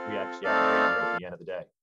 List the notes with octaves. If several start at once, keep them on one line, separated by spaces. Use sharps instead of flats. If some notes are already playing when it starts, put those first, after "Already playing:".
Already playing: C4 F4 A4
A3 C4 D#4 A4 D5 F5
A#3 F4 A4